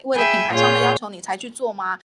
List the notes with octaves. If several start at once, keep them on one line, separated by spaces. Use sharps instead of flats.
G#4 E5 G5 G#5 B5
A#2 F4 G#4 C#5 G6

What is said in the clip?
为了品牌商的要求你才去做吗？